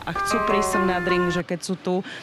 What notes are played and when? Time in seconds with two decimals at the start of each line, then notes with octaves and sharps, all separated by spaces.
0.15 G4
0.30 G#3
0.50 F#3
0.73 F4
1.09 F4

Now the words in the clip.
a chcú prísť sem na drink, že keď sú tu.